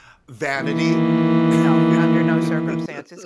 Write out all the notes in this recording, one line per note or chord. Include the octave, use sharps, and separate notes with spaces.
D#3 E3 A#3